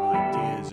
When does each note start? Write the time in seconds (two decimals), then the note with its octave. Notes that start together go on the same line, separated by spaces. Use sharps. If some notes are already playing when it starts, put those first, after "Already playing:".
Already playing: G4
0.14 G3 B3 E4 A4
0.35 D3